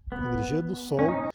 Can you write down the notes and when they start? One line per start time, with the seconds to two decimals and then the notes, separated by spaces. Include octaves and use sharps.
0.12 B3
0.99 C#4
1.09 D#4